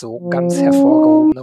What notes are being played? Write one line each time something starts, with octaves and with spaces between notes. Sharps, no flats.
F3
C#4
D#4